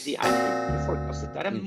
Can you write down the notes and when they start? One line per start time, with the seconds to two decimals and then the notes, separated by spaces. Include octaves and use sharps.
0.23 A#2 C4 F#4
0.69 D2